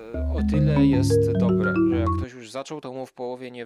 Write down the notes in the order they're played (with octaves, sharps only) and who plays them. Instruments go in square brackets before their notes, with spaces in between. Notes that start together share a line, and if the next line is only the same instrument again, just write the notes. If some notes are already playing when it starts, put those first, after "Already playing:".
[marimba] D2
G#3
D3
C#4
G#2
A#4
F#3
F#4
F6
E4
F2
C#6